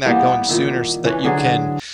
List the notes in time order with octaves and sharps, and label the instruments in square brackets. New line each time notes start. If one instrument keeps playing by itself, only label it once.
[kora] E3 G3 A#3 B3
B3
A#2 D#3 E5
E3 C#4 D4 B4
D3 F#3 D4 G#4